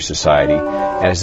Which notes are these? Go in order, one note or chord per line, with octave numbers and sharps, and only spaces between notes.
D4
D4
F#4
G3
C5
F#3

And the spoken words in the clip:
society as